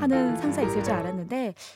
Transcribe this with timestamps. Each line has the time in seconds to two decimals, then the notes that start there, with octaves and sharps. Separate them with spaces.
0.12 E3 F4 A4
0.29 E3
0.45 G2
0.62 A1 G4 A#4
0.79 G2
0.86 A4 C#5